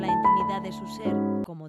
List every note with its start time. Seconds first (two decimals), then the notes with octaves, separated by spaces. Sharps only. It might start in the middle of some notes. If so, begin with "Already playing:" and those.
Already playing: D2 D3 A3 E4
0.08 A5
0.24 B5
0.40 B5
1.05 G#2 G#3 C#4 F#4